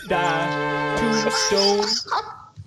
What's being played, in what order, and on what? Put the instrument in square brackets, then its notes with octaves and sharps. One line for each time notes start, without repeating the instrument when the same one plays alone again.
[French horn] D3 [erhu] A4 [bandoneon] C5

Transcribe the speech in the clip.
die. Tombstone.